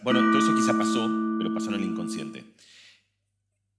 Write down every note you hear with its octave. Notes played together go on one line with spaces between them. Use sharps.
A3 E4 D6 F#6